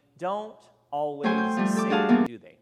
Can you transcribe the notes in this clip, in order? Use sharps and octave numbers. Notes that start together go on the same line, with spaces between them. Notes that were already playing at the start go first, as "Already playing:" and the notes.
F#3 A3 C5 G5 G#5 C6
G6
F3 G3 A3
A4 D6
D4 F#4 G#4 F5 A5
E3 F3 G3 A#3 B3